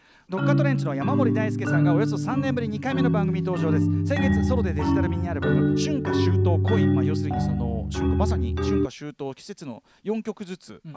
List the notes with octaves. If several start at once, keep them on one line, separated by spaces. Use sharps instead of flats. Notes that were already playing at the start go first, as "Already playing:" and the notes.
C#3 G3 C#4 E4
A2 G3 B3 D4 G4
D3 G3 D4 A4
F#2 C#3 G3 C#4
F#2 E3 G3 C#4 F#4
G2 E3 A3 D4 G4
E2 C#3 G3 D4 F#4
F#2 D3 F#3 C#4 E4
D3 G3 D4 F#4 A4
G2 F#3 C#4 F#4
C#3 G3 D4 F#4
D2 D3 G3
E2 B2 G3 C#4 F#4
B2 G3 D4 G4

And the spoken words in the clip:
ドッカトレンチの山森大輔さんがおよそ3年ぶり2回目の番組登場です。先月ソロでデジタルミニアルバム「春夏秋冬恋」まあ、要するにその春夏まさに春夏秋冬季節の4曲ずつ、うんうん。